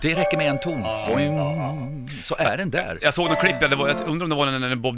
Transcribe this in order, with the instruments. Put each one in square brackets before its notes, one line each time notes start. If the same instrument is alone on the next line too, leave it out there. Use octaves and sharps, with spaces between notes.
[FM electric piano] C#5 D5 G5 C#7
[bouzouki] F#3 D5 [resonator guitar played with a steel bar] E5 A5
[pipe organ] F3 A3 F4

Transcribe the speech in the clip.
Det räcker med en ton. Ja, Boing, ja, Så är den där. Jag såg någon klipp, ja, det var, jag undrar om det var när när Bob